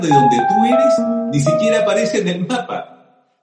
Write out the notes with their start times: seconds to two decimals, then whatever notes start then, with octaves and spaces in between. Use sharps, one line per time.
0.11 G#5
0.39 G5
0.72 E5
0.98 A#3
1.46 D#5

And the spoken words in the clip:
de donde tú eres ni siquiera aparece en el mapa.